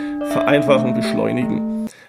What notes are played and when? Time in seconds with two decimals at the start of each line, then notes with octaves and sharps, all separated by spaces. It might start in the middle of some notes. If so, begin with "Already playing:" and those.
Already playing: D4
0.21 D5
0.31 D4 E5
0.68 A3
1.05 G4
1.42 A3